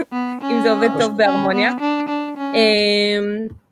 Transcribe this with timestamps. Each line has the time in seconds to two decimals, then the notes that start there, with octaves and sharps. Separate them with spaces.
0.13 B3
0.41 C#4
1.26 C#4
1.53 B3
1.81 D4
2.09 D4
2.37 C#4